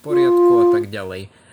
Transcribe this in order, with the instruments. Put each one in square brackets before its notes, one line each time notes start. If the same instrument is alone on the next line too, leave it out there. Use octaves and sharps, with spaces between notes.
[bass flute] F4